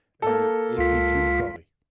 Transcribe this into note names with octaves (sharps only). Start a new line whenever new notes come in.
A#3 A4
C#2 F4 B6